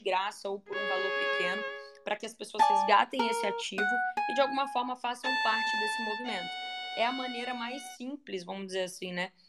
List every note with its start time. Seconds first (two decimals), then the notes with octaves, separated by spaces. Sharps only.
0.71 G#4 C#5
2.59 D5 G#5 A5
3.19 A#4
3.78 F#5
4.17 G#5
5.24 A5
6.25 F#5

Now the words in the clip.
graça, ou por um valor pequeno, para que as pessoas resgatem esse ativo e, de alguma forma, façam parte desse movimento. É a maneira mais simples, vamos dizer assim, né,